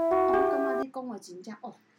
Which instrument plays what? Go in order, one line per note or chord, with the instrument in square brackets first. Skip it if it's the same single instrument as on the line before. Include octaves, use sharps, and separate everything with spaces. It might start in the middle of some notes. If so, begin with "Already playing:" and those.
Already playing: [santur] E4
F#4
G4